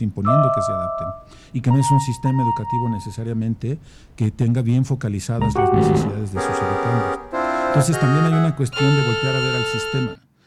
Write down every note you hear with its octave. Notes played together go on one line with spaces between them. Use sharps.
D#5 E5 D6 E6
A#5
A#5
C#2 A#5
F#4 G4 F#5
D#1 G#1 A3
B3 C#4 G4 G#4 A#4
C4 D4 E4 F4 C5
F#4 G#4 D#5 F6 G6
G#4 E5 F#5
A4 F6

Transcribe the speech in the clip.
imponiendo que se adapten. Y que no es un sistema educativo necesariamente que tenga bien focalizadas las necesidades de sus educandos. Entonces también hay una cuestión de voltear a ver al sistema.